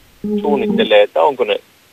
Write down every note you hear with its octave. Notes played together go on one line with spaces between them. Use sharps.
G#3
G3 A#3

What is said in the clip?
suunnittelee, että onko ne